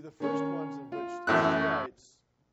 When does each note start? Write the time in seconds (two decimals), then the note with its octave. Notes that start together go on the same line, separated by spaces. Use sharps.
0.20 D#3 C#4 C#5
0.92 F4
1.27 F#2 A2 E3 E4 F#6
1.61 C#6